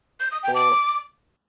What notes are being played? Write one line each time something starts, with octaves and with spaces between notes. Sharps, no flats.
G6
D#6
G5
D6